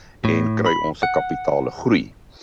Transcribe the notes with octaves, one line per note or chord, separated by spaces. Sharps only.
A2
B5
F#5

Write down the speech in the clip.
en kry ons se kapitaale groei.